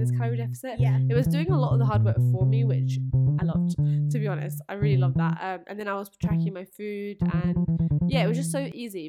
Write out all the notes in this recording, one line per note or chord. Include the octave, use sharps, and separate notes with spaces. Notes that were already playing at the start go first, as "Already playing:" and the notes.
Already playing: B2
C3
D3
E3
D3
C3
A2
B2
C3
C3
D3
E3
F3
D3
D3
C3
E3
F3
E3
F3
E3
F3
F3
E3
E3
D3
F3
E3